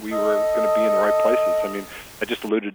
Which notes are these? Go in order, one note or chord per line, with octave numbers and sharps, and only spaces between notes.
A4 D#5